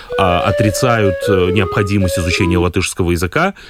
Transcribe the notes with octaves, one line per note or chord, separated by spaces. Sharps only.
B4
C#5
C#5
D5
C#5
D5
C#5
C#5
B4
B4
A4
F#4
G#4
C#5
C#5
G#4
E4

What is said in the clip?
а, отрицают э, необходимость изучения латышского языка.